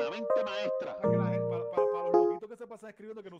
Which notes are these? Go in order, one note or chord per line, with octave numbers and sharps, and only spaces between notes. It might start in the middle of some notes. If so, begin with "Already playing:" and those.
Already playing: A#4 D5
C5 D#5
A#2 F3 G#3 A#4 D5
G#4 C5
F4 G#4